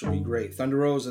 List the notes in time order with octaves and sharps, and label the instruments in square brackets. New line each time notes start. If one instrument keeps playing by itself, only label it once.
[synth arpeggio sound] F#2 D3 G3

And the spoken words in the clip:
will be great. Thunder Rosa,